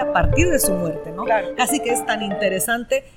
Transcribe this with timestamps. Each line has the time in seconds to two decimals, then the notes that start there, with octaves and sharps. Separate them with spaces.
0.01 D4 D5
0.33 A4 C5
0.63 D4 D5
0.96 A4
1.26 D4 C5
1.58 A4
1.69 F5
1.89 D4 G5
2.10 F5
2.21 A4
2.31 D#5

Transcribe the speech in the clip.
a partir de su muerte, ¿no? Claro. Casi que es tan interesante